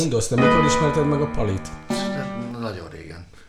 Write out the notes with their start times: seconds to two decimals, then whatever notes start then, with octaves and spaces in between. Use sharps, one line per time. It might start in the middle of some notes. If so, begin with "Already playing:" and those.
0.38 D#2 B4 D#5
1.90 G3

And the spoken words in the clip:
Undosz, de mikor ismerted meg a palit? Hát, nagyon régen.